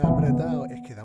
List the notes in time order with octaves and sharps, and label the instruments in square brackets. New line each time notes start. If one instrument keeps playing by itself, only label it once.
[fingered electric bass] E3
B3
C#3
D#3
B3